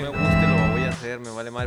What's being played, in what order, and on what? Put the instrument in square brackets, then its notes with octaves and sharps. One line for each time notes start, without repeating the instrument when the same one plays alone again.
[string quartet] G2 E3 G#3 C4 E5 E6